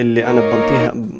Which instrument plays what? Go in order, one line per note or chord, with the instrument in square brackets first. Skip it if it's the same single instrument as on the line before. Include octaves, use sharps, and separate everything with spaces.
[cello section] A#3 D#4 A#4 C#5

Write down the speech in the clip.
اللي أنا بنطيها